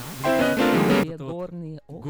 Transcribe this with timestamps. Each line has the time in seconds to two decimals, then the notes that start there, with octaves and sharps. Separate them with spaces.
0.24 C4 E4 C5 E5 G5 C6
0.39 B3 C#4 D#5 F#6
0.57 A3 B3 C4 D4 F4 A#4
0.73 D3 D#3 F3 G3 G#3 A#3
0.89 G3 G#3 A#3 B3 C#4 A4